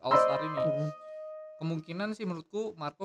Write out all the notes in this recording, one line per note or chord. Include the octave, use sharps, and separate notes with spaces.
C5 D5 D#5 B5 C6 E6
D#5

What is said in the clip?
All Star ini Mm-mm. kemungkinan sih menurutku Marco